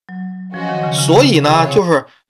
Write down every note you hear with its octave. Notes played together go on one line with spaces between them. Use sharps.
F#3
F3 C#4 F#4 C5 D#5 F#5
D#3
C#3
C#3
C3 C4 F4 G#4 C#5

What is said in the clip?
所以呢，就是